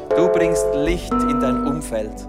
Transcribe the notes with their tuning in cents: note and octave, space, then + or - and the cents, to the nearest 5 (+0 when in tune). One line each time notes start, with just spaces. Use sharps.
A4 -40 C5 +0 E5 +10
B3 +0 A#4 +0 E6 +0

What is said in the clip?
Du bringst Licht in dein Umfeld.